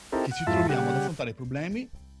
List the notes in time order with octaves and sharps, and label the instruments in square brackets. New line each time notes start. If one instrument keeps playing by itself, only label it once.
[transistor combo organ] C4 D#4 E4 G4 A4 A#4
F#5
F2 G#2 E4 F4 E5 A5
C#3 G3 G4 F#5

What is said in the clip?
che ci troviamo ad affrontare problemi